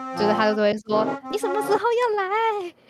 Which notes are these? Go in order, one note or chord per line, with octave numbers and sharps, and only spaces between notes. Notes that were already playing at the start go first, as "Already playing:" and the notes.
Already playing: C4
A#2 F3
F2 C3 D#3
C#4
C4
C#4
D3 F3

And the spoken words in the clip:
就是他都会说你什么时候要来？